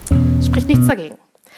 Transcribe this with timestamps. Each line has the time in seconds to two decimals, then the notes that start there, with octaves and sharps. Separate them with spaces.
0.11 E2 B2 C#4
0.73 B2